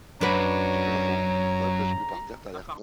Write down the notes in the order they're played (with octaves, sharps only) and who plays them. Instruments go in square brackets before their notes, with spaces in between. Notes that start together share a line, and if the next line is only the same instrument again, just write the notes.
[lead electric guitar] F#2 F#4 [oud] D4 B4 [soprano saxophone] C#5 [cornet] A#5